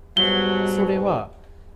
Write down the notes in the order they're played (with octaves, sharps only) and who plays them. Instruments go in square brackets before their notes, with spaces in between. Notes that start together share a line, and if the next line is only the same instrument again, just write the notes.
[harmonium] G#2 B2 [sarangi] F#3 [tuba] G3 [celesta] G7